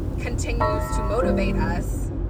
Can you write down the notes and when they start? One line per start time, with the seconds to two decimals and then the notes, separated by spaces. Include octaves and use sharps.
0.60 D#5 A5 B5 C#6 E6 A#6
1.21 G3 A#3 F4 C5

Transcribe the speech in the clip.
continues to motivate us.